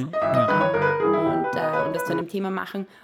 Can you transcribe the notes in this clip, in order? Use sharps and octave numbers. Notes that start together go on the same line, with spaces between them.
D#5
G#1 E5
D#5
G2 D#3 B4
C#5
G1 A#4
B4
A#4
G2 E3 G#4
E4
B1 G4
B4
B2
D#5
B4
E1 C#5
B4
C#3 E3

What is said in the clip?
Mhm, ja. Und, äh, und das zu einem Thema machen.